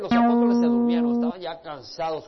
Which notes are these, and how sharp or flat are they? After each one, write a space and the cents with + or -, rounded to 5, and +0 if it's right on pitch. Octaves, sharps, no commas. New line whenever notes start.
A#3 +35